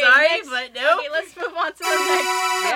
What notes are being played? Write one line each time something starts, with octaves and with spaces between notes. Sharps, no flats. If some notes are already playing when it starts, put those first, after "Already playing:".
F#4 B5 E6 D7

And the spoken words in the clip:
sorry, next- but no. Okay, let's move on to the next Yeah.